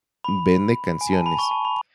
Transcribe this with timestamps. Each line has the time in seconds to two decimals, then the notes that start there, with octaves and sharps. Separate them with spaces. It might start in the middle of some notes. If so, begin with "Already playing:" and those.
0.24 B5
1.01 G#5
1.13 A5
1.26 B5
1.39 C#6
1.51 A5
1.65 B5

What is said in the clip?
vende canciones.